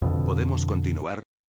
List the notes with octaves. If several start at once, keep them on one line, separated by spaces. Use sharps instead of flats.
F2 B2 D3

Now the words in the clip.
¿Podemos continuar?